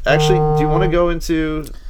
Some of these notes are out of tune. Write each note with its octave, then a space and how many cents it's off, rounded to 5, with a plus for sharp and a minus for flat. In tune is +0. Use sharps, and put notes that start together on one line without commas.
D#3 -35